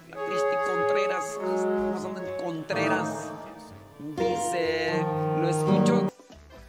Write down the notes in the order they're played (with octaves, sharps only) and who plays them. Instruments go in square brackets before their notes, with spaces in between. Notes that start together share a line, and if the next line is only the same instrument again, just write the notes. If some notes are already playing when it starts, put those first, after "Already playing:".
[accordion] G#4 C#5
F#3 G#3
C#5
A2 D#3 E3 A3 A#3 D#4
[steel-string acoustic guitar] F4 A#4
[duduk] D#3 [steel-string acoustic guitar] F3
[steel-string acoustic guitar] F#3 G3 A#3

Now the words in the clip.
La Cristi Contreras. Estamos andando en Contreras. Dice, lo escucho.